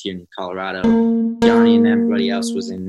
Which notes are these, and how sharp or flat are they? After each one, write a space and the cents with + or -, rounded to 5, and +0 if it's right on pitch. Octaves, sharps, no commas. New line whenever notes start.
A#3 -30
A#3 -5